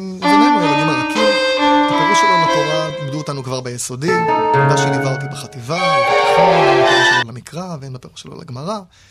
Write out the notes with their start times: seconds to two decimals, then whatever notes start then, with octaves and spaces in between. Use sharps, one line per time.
0.22 D4
0.61 D#4
1.15 C5
1.59 D4
1.91 E4
2.48 C5
4.08 A4
4.28 D#4
4.54 C#3
4.78 F#5
5.73 C#5 G5 C#6
6.05 G#4 A#4 C#5 D5 F#5 G5
6.45 F4 G4 A4 C5 E5 G#5
6.85 A5 B5 F#6 G6 A6 A#6